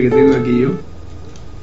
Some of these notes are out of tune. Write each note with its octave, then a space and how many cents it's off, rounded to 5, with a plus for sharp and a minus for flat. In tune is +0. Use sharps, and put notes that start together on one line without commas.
A4 -20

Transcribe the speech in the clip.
que tengo aquí yo